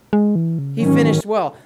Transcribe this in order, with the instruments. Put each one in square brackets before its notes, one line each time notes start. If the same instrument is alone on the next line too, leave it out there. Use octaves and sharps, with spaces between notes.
[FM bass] G#3
E3
C#3
[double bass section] G#2 D#3 F#3 C#4 [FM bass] E3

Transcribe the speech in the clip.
he finished well.